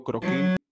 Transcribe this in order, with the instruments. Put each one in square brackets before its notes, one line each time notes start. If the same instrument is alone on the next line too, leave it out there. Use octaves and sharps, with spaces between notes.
[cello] F#3